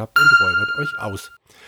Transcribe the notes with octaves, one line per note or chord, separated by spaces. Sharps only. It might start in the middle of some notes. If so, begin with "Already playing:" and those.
F6